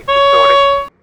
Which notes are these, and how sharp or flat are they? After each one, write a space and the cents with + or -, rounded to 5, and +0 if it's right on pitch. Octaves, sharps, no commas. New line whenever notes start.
C#5 +15